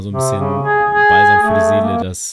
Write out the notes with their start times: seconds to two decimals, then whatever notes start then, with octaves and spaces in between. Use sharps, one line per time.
0.11 C3
0.38 C#3
0.63 G#4
0.87 G#4
1.43 A3
1.82 A#3